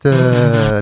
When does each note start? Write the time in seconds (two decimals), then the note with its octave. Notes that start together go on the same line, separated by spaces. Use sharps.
0.11 E3
0.32 D3
0.53 D3